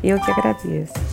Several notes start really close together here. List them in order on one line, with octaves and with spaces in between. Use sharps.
G5 D6 A6 B5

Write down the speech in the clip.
Eu que agradeço.